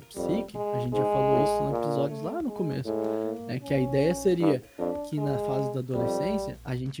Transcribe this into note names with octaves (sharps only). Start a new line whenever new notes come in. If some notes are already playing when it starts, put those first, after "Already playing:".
F2 G3
G#3
G#2 G#3
A2
A#2
A3
G#3
A2 G#3
A#3
C#4
G2
F2 D4
G#3
F2 G3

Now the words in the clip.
psique, a gente já falou isso no episódios lá no começo, né? que a ideia seria que na fase da adolescência a gente